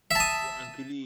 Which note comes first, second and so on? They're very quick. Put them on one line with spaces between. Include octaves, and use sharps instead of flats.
E5 A5 D#6